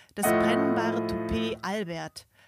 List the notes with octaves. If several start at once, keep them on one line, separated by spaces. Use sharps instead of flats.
A2 F3 A3 D#5 F#5